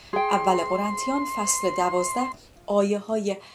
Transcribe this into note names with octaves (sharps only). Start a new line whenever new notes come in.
G#4 G5 C6